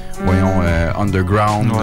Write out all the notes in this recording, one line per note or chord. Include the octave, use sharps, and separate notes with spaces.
G3